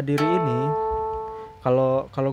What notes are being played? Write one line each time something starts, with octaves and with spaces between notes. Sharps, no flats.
A3 A4